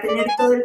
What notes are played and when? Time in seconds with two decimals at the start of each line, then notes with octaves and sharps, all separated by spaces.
0.08 D5
0.18 D#5
0.28 G#5
0.39 A5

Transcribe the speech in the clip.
tener todo el